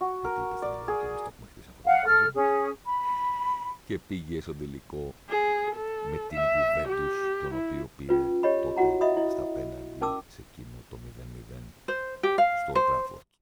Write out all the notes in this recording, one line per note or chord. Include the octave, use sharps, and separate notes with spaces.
F#4
A#4
D5
G#4
F5 F#5
A4 F6
C#4 G#4
B5
G#4
A4
E5
G4
E4
C#4 F4 B4
G4 C#5 D#5 B5
E4 F#4 F#5 A#5
D#5 E5 B5 D#6
E4 D#5
C#4 A#4 A5 D6 E6
C5
G4
F5
C5